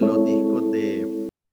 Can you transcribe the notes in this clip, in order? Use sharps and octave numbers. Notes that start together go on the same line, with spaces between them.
G#3 C4 E4 A4 C#5